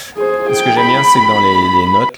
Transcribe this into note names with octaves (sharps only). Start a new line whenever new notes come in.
G#4 C5
G5
B5